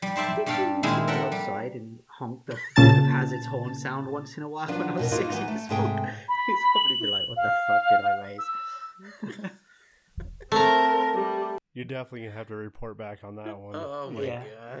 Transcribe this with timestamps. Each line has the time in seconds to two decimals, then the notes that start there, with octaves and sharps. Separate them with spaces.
0.02 G3
0.16 D#4 C5 D5 E5 A5
0.46 G2 G3 D4 A4 F5 G5
0.83 A#2 D#3 G#3 C4 E4 G#4
1.07 A4 A#4 E5 F#5 G5
1.32 G3
2.76 A#2 C#3 A5 A6
4.68 F3 F#3 B3 D4
4.97 F2 B2 A#4
5.11 A#3 B3 D#4 F4 F#4
5.30 E3 B3 D#4
5.48 A3
5.69 G#2 C3 A3 G#4 G5
6.28 B5
6.74 F#7
7.36 F5
8.38 E6
10.52 A3 C4 A#4 A#5
11.14 G3